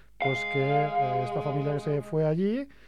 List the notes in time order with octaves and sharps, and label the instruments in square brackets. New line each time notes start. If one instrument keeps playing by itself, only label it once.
[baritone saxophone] G#3 [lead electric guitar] F5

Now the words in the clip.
Pues que eh, esta familia que se fue allí